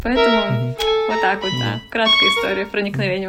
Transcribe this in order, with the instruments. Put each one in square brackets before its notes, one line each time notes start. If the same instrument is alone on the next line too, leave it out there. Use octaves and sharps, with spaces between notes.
[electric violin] A#4 [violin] E5
[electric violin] A4 [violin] G#5
[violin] A#5
B5
C#6
[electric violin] A#4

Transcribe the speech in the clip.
поэтому mm-hmm. вот так вот, да. да. Краткая история проникновения